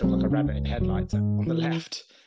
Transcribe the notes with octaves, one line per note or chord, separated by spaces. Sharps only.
B1 F#3 G#3 C4
C#3 D4
C#2
E1 F#3
G#2
E3